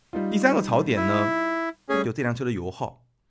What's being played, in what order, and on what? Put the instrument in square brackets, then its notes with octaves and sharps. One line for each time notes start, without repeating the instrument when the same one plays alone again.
[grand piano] G3 D#4 F4
[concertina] E4
[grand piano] G3 A3 [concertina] C#4 G#4